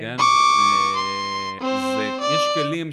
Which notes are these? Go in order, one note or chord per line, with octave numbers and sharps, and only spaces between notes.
C#6 D6
C6
C4 C5
D5